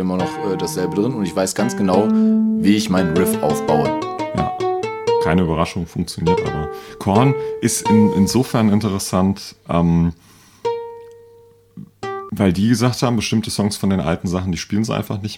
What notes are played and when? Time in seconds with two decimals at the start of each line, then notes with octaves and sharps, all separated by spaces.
0.19 D#3
1.59 G3
1.93 A3
2.98 G3
3.16 A3
3.33 A3
3.50 C4
3.68 A#3
3.85 D#4
4.02 F#4
4.19 D#4
4.38 F#4
4.60 F#4
4.83 A4
5.07 A#4
6.27 A#4
6.37 A4
6.46 G4
7.15 A4
7.85 A#4
10.65 A#4
12.03 G4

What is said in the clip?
immer noch äh, dasselbe drin und ich weiß ganz genau, wie ich meinen Riff aufbaue. Ja, keine Überraschung, funktioniert aber. Korn ist in, insofern interessant, ähm, weil die gesagt haben, bestimmte Songs von den alten Sachen, die spielen sie einfach nicht